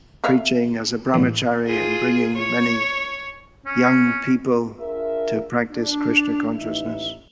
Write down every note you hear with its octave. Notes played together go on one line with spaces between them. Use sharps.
A4 E5 F5
A1
F4 G#4
C#5
C#4
D4 F4 G#4 A#4 E5
D4
A1 D#4 E5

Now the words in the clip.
preaching as a brahmachari and bringing many young people to practice Krishna consciousness.